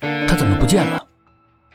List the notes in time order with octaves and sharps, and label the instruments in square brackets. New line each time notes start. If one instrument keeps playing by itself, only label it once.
[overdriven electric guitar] D3 [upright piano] A#3 D4
[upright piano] A#3 D4
C4 E4
A#3 D4
[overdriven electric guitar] E3 [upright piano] C4 E4